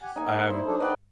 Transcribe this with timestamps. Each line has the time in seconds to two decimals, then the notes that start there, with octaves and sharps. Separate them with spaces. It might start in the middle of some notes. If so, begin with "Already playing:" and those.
0.02 G4 F#5 G#5
0.16 A#3 D#4 G#5
0.50 G3 E4 C5
0.67 F#3 D4 A4
0.80 D4 B4 D5 D#5 F#5 G5